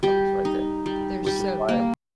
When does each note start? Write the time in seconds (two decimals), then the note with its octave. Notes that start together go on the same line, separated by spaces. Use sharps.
0.03 G3 G4
0.45 D#4
0.86 G3
1.26 G3
1.68 A#3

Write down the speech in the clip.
covers right there. They're which so is why, good.